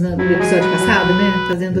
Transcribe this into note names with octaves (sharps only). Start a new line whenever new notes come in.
F#3 E4
F#3
G#3 G#4
F#3 B4
F#3